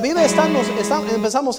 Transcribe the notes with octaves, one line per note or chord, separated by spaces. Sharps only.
F#3 G#3 E4 F#4